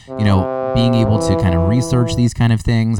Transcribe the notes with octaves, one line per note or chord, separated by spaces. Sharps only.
C3
E3
E3
E3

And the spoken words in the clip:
you know being able to kind of research these kind of things.